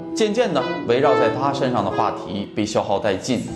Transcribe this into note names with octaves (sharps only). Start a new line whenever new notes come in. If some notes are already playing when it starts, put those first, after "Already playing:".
Already playing: E3
F3 B4
D3
B2
C3
D3 A4
D3
C3
B2
A2
A2 G#4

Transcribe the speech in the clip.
渐渐的，围绕在他身上的话题被消耗殆尽。